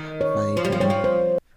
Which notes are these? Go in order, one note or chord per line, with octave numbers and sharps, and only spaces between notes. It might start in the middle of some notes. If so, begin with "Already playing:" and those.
Already playing: D#3
C#5
F3 C5
G3
F3
G3 C#5
F3
C5